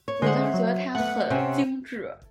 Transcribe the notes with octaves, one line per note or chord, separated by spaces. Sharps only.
C#5
D3 G#3 C5 E5 F#5
F#3
A3 B3 F#5
C3 C4 C#4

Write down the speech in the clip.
我当时觉得它很精致，